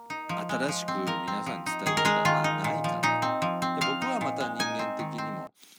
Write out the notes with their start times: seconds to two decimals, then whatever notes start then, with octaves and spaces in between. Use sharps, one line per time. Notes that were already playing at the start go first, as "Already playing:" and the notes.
Already playing: A#3
0.10 D#4
0.29 F3
0.49 G#3
0.68 F3
0.88 C4
1.07 F3 A#4
1.28 C4
1.46 F3
1.66 D#4
1.86 D#3 G#4
1.97 A#4
2.05 G#3 G#4
2.25 D#3 F4
2.44 D#4
2.64 A#2
2.84 F3
3.03 A#2 D#4
3.22 C4
3.42 F3
3.62 C4
3.81 F3 F5
4.02 D#4
4.21 A#2
4.40 G#3
4.59 D#4 G#5
4.79 C4
4.99 D#3
5.18 C4